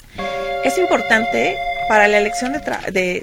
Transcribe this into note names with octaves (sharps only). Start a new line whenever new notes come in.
G3 C#5 F5